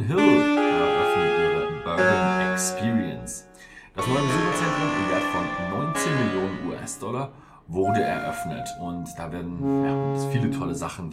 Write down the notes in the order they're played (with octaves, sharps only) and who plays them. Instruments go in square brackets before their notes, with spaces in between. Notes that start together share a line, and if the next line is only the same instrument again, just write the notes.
[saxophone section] D4
F4 G4 G#4
F#2 F#3
[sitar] F3 A3 E4 [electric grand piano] C#6
[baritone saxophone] G#2 [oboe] A4
[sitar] C3 E3 B3 [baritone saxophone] D4
[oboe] D5
[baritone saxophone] G#3 [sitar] B3 [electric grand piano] C#4 B6
[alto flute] F5
[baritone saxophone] C#3